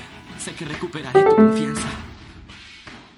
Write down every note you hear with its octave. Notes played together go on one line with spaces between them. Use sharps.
G4
A4
A3